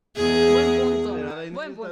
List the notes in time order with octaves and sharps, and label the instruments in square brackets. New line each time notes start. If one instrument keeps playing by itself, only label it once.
[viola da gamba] E2 G#4